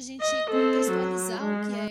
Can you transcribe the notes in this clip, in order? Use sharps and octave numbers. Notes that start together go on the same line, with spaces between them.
D#5
C4 A4
F#3
G#3